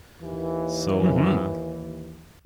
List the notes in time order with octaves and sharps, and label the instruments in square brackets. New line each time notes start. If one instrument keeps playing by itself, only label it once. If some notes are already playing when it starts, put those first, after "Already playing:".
[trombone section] D#2 E3